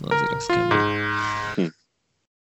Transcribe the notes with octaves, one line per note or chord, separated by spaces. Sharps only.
A#4
F4
G#2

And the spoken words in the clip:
azért ez kemény. Hm.